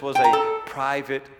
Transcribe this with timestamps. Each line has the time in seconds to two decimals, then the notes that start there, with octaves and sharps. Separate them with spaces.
0.15 G5
0.24 A#5
0.33 A4